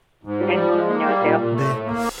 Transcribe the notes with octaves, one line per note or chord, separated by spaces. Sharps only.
G#2
G3
F3
G#3
A#3
G3
A#2
A#2
A3
A2
A#3